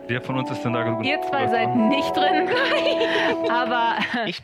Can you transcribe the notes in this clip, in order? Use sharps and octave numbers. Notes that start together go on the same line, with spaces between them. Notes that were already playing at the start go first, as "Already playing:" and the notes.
Already playing: B1 B2 A3 C#4
A2 G3 B3 D4
E4
A1 A2 E3 A3 F#4
F#4
E2 C#3 F#3 B3 E4
F#4
B1 B2 A3 E4
F#2 E3 G3 B3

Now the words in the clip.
Wer von uns ist denn da genug? Ihr zwei seid dran? nicht drin, aber Ich